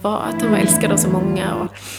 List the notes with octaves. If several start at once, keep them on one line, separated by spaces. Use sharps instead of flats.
E2 D3 A3 E4
F4